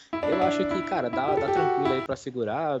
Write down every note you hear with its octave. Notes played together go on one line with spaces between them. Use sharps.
E4
D4
E4
D4
E4
E4
G4
A4
G4
F#4
E4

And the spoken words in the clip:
eu acho que, cara, dá, dá tranquilo aí para segurar.